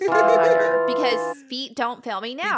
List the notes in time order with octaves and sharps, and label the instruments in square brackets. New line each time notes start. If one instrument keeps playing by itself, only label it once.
[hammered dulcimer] E3 F4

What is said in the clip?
behind her because feet don't fail me Now.